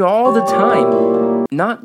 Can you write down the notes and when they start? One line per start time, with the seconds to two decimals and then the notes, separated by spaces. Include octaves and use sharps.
0.25 G3 C#5
0.47 A#2 D5
0.69 A#2 E4
0.92 A#2
1.14 A#3